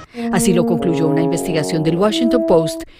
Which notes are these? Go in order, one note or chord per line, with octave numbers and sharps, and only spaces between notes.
A#3
C#3
F#2
E4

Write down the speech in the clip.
Así lo concluyó una investigación del Washington Post,